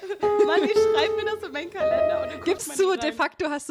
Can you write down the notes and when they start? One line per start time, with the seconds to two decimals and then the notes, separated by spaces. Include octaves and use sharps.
0.23 G#4
0.76 A4
1.80 D#5
1.91 E5
1.98 D#5